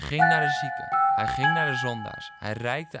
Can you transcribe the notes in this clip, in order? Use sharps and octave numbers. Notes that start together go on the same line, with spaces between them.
F5 F#5 G#5 F#6 A6
G5 E6
G#5 G#6 F#7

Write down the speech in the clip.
ging naar de zieken, hij ging naar de zondaars, hij reikte